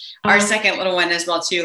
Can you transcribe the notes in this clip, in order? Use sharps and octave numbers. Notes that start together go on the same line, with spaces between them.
G#3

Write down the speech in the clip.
our second little one as well too.